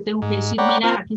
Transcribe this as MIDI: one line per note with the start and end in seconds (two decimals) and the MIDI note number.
0.22 0.53 44
0.58 0.78 73
0.58 0.78 74
0.58 0.78 78
0.58 0.78 79
0.58 0.78 82
0.58 0.78 83
0.83 0.95 58
0.83 0.95 60
0.83 0.95 65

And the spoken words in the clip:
tengo que decir, mira, aquí